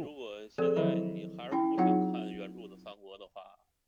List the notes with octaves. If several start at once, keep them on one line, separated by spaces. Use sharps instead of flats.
F3 C4 G#4 A4 D5
D#3 F3 F#3 E4 D#5 E5
C#4 E4 G5
F#3 C4 D#4 F4 G#4 F#5